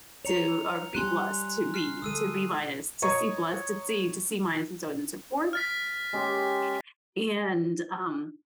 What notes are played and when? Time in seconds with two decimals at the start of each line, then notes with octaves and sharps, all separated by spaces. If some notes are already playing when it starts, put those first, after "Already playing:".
0.25 C#5 A#5 C#7 F7
0.95 G3 F4 G4 G#5 C6 F#6
1.74 F6 C7
2.02 D3 G#3 A4 D#6 E6 D#7
3.02 C#5 D#5 A#5 C#6
5.53 F6 A6 B6
6.13 G#3 C#4 G4